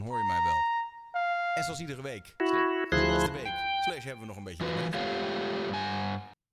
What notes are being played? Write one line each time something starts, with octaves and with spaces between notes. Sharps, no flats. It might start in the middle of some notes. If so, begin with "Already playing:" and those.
A#5
F5
E4 F#4
D2 F3 E4 G#4 C6 F#6
G5
E3 F4 F#4 B4
G#3 A3 F4 G4 C#5 F5
G2 G#5